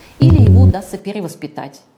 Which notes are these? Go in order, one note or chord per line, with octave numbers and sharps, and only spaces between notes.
C3
F2
G#2
F#2